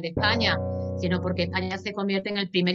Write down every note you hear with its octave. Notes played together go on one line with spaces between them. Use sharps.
F#2 B2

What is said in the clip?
de España, sino porque España se convierte en el primer